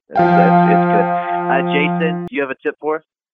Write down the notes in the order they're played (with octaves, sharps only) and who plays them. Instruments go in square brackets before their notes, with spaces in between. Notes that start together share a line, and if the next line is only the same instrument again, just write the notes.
[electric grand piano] F3 F5 G5